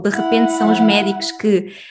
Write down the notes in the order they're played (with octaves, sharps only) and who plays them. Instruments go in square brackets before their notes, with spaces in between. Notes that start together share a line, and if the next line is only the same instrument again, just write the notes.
[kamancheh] E4 F#5